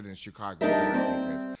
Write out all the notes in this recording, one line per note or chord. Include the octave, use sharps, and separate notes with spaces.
G3 D4 D#4 G4 A#4 E5
G3 C4